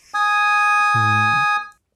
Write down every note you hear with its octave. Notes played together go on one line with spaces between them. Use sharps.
G#5 D#6